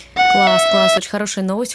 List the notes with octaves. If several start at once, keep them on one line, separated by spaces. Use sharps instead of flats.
F#5
E5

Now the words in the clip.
Класс, класс, очень хорошая новость.